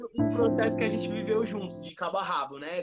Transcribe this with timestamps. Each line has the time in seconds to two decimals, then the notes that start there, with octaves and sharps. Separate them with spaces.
0.18 A2 D4 E4
0.41 C4 D4
0.50 F3
0.65 C4
0.80 F3